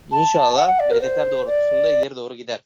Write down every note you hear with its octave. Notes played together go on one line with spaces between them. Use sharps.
A5
F#5
F#5
D5
A#4
C5
D5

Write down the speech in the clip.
İnşallah hedefler doğrultusunda ileri doğru gider.